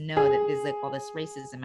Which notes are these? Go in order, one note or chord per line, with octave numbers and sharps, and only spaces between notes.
G#4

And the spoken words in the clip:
know that there's like all this racism